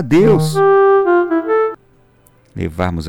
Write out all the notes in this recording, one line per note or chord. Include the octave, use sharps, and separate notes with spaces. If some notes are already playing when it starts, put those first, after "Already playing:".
D#3
G4
F4
E4
A4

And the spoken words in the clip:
Deus. Levarmos